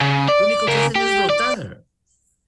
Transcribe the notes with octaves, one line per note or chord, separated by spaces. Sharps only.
C#3
D5
C#3 A#4
G4
D5